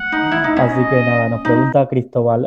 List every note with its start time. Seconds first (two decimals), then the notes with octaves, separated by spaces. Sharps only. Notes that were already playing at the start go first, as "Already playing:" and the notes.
Already playing: F#5
0.12 D#4
0.32 E4
0.44 D#4
0.57 C#4
0.70 D#5
1.45 D#4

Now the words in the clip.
Así que nada, nos pregunta Cristóbal.